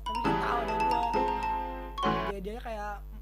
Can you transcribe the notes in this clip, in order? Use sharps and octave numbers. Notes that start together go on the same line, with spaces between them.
B5
A#5
C#3 E3 G3 B3 E4 A5
A5
A5
A#5
A#5
F3 G#3 C4 A5
A#5
A5
C#6
A2 E3 A3 C#4 F#4 C6